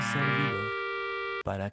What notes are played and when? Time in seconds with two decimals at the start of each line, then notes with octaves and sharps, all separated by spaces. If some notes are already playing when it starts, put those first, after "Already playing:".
Already playing: A#2 G3 A#3
0.20 G4 A#4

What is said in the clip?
servidor para